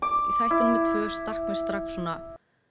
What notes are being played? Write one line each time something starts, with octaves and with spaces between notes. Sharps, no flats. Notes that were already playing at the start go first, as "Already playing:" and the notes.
D6
E4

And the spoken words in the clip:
í þætti nummið tvö stakk mér strax svona